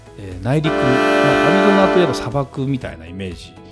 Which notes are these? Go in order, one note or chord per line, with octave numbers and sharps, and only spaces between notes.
G3 A3 D4 F4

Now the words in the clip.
えー、内陸、まあ、アリゾナといえば砂漠みたいなイメージ